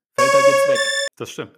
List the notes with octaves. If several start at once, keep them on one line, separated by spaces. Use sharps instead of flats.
C#5
A6